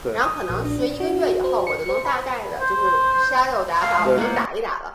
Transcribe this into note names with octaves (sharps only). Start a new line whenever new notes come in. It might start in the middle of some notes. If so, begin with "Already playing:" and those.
D#6
A#1
D4
F#4
C5
C#7
C5
B5
C5
F5
G#3
A#3 B3 F#5
C5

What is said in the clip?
对然后可能学一个月以后，我就能大概的就是 shadow 打法，我就能打一打了。